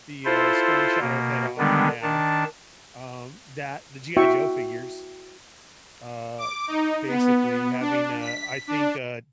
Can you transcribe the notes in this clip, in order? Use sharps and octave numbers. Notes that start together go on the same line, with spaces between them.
E4 F4 A4 C5
B2 A#3
D3 D#3 G3 G#3 B3 D4
D#3 D4 A5
E4 F#4 E5 G5 C#6
D6
D#4
B3
D4
B6
D4